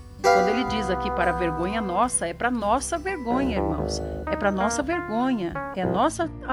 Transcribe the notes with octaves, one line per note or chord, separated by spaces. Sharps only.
B3 G4 B4 F5
B1
G2
G#1
D#4
A#3
F4
C#4
C2